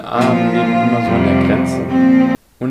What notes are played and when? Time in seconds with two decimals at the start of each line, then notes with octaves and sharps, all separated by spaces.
0.17 A#2 F3 F4
1.03 F2 C3 G3
1.89 A#2 F3 C4